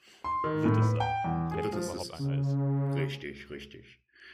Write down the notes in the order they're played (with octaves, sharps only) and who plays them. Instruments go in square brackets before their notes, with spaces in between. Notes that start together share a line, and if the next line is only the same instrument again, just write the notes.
[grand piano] C6
D#3
A2
B4
G5
E2
G#4
F3
[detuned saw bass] C#3